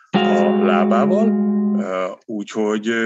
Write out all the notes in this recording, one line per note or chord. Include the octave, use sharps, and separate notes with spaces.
G3 G#3 F#4 F5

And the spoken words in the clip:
a lábával, úgyhogy